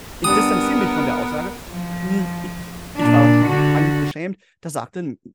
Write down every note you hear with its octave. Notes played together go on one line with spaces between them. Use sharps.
G3 B3 D4 A#4 D#6
F3
A#2 D4
D3 F#4